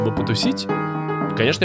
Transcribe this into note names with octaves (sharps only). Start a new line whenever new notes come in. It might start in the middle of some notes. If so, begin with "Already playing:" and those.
Already playing: D#3 B4
G2
G2
D#3 G#4
D#3
G#4
G2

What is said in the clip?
бы потусить, конечно,